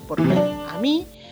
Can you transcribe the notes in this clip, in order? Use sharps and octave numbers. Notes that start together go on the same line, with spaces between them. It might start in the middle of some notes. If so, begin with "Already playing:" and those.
E3
C3
F#3
D4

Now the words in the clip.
porque a mí